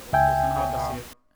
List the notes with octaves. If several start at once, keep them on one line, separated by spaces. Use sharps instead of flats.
C#2 E5 G5 G#5